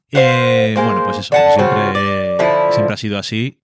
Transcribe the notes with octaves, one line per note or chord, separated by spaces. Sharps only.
C5 F5 F#5
G#3 A#3 C5
D3 F#5 A5
C#3 C4 F4 F#4
D5
D3 F3 E4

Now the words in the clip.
Eh, bueno, pues eso, eso siempre, siempre ha sido así.